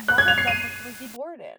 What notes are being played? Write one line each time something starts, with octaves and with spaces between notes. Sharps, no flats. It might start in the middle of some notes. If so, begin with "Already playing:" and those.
F#6
G#6
F7
C7
D#7